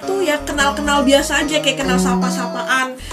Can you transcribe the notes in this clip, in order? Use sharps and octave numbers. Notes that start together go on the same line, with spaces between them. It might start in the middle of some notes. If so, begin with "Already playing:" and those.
C#3
G#3
D#5
D#3
F#3
E4